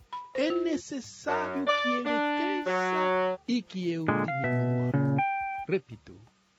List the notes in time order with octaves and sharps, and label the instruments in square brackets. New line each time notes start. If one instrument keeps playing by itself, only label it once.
[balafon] B5
C5
F4
[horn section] F#2
D5
D4
F#3
[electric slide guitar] A#2 D3 G#3
F5
B2 E5
A#2 C#3
G5